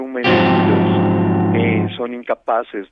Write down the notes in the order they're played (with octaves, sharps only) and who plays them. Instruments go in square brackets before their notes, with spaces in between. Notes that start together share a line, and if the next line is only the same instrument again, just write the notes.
[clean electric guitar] G#2 F3 F#3 C4 F4 G4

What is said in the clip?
humedecidos eh, son incapaces